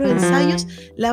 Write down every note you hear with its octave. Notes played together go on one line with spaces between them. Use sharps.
G3
E3
F#3
F3